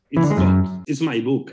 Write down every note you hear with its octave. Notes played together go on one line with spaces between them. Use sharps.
E3
D3
G#3
F#2